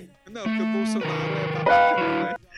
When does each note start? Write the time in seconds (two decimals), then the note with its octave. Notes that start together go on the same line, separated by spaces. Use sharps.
0.46 A3
1.01 D#3 A#4 B4
1.66 B4 D#5 F5 G5
1.98 F#3 E4